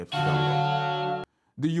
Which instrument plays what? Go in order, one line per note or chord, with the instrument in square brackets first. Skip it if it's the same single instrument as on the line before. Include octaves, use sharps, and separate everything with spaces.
[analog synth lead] D3 [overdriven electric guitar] F#3 F#4 [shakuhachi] F5 [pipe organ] A5 F6